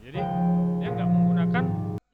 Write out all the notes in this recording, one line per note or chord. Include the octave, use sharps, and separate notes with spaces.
D#2 C#3 F3 G#3 G5
C2 A#2 F3 G#3
G#2 D#3 G3